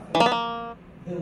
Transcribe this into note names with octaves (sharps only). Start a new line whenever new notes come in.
E3
A#3
B3
A#3